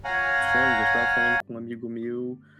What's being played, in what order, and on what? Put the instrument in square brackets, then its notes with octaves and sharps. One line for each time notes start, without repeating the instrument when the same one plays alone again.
[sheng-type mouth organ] C#5 F5 F#5 G#5 A#5